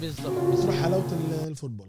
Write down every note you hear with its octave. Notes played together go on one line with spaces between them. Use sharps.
C#3
F#4
F#1 F4
F#4
F#1
C#3
F#1
F#1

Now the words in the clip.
بالضبط تروح بصير حلاوة ال- ال football.